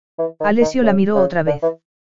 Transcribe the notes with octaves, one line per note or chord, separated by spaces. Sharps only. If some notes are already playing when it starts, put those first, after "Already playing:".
E3
D#3
D#3
C#3
C#3
D3
E3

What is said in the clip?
Alessio la miró otra vez.